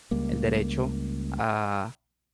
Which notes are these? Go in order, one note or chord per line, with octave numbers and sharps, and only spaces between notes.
C#2 G3 A#3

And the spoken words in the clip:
el derecho a